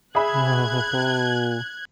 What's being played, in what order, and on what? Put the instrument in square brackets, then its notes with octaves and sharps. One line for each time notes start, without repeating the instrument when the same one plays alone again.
[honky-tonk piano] G#4 E5 B5 [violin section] F#6 G#6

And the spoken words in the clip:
No.